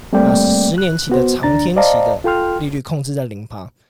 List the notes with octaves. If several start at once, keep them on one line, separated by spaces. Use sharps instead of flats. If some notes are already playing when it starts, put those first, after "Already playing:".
G3 A3 A#3 C4 D5 G5
F#6
B3 F#4 C5
D2 D4 A#5 A6
C5 D5 D#5 F5 A5 A#5
F4 A4 G5 C6 F6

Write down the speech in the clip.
那十年期的长天期的利率控制在零趴，